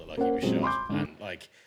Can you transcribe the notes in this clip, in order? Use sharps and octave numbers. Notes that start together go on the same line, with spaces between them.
A#3 C#4 A#4 C5 F#5
A#2 F#3 G#3 C4 C#4
B5 C6 D6 G6
G#2 D3